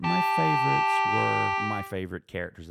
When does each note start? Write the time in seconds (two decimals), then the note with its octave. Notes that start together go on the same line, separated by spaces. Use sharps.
0.04 G4 A5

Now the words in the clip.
my favorites were my favorite characters